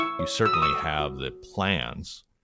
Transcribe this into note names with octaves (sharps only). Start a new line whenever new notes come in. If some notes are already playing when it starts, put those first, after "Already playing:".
Already playing: E4 C#6 E6
C#5
F#4 E6
D#6
C#6 E6
A4
F#4
F#4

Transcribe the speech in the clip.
You certainly have the plans